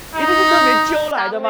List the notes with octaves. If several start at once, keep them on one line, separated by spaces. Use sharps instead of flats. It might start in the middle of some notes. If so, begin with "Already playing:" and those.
D#4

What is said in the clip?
一定是特别揪来的嘛？